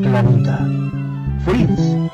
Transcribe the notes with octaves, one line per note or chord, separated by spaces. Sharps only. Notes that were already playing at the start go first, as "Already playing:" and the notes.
Already playing: G3
C#3
C#3
C#3
C#2
C#3 E3
G3
E3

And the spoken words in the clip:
Clarita. Fritz,